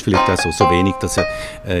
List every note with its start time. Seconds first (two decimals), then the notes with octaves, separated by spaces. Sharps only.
0.14 C4 D#4 F4
0.39 G#5
0.61 C4
1.18 D#5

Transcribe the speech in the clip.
vielleicht auch so, so wenig, dass er äh,